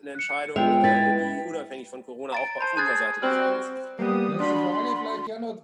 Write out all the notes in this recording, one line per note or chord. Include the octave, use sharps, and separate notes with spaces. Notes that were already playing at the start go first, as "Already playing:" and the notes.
F#6 C#7
G#3 B3 F4 E5 G5 G6 F7
E4 B4 A6
A#5 A6 D7
C5 A5 B5
G#4 A5 F#6 A6
G3 C4 F#4 F6 F#7
G3 A#3 B3 G4 D#6
D4 F#4 B5 C6